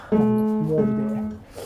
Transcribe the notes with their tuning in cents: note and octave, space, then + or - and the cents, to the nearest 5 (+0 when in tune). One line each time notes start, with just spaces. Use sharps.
A3 -35
A3 -45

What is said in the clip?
あの、モールで